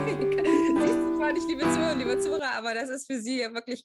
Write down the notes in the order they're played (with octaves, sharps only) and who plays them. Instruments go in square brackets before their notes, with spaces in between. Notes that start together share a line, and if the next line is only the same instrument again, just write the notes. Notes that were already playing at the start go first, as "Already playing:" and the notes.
Already playing: [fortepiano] D3 G3 C#4
[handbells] G4
E4
[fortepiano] G3 B3 D4
G2 E3 B3 E4
[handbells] G4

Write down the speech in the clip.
Siehst du zwar nicht, liebe Zuhörer und liebe Zuhörer, aber das ist für sie wirklich,